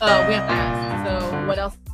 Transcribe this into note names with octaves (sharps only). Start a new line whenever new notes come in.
C2 D#5
A#2
G2
D3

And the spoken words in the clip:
Uh, we have to ask. So what else